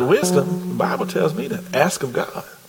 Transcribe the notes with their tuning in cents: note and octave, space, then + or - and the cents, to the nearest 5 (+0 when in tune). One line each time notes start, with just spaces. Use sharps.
F#3 -40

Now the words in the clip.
wisdom, the Bible tells me to ask of God.